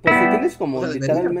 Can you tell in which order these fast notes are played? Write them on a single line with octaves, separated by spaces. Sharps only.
E4 B3 G3